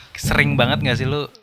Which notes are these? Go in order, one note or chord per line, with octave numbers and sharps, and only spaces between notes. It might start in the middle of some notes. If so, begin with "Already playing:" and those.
G#1 C#3 G#3 A3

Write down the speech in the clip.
sering banget gak sih lu?